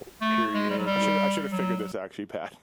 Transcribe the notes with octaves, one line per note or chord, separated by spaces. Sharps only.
A3
G#3
G3
F#3
G3
F#3